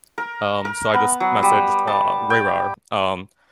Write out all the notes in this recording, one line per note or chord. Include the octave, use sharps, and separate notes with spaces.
A#4
A#4
B3
F#3
G3
A5
G5